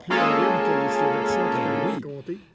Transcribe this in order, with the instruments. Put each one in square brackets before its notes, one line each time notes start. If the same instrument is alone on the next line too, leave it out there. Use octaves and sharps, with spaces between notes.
[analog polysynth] G#3 A#3 C#4 F4 G#4 A4